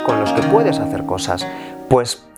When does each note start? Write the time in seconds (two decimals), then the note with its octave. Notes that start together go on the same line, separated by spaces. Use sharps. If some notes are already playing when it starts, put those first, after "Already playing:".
Already playing: D#4 F#4
0.09 C#4
0.26 A#3
0.37 C#3
0.42 D#3
1.41 F#3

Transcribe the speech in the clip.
con los que puedes hacer cosas. Pues